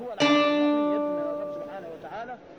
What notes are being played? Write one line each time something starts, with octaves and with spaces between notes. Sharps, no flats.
D4 D5